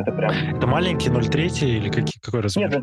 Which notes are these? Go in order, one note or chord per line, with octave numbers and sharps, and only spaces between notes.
F#2 D#3 F#3 D#5
E2 C3 F#3 A3 C5
B4
C5
E2 D#3 F#3 A3 A4
E2 B2 F#3 A3
F#2 D#3 A3 G4
F#4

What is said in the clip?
Это, прям... это маленькие 0,3 или какие, какой размер?